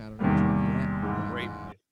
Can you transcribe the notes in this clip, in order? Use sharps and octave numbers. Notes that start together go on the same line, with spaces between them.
E2 C3 D#3 G3 A#3
G#2 E3 G#3